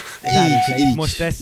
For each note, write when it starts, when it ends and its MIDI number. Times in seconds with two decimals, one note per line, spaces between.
0.24 0.88 78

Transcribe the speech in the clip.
Zárjuk le így, itt így, most ezt.